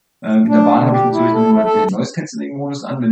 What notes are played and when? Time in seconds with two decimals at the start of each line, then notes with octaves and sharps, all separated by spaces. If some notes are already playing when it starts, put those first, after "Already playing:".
0.48 D4
0.79 D3
0.92 G4
1.13 E4
1.33 A4
1.53 A3
1.65 A4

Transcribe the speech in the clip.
Ähm, in der Bahn habe ich natürlich dann immer den Noise Cancelling Modus an, wenn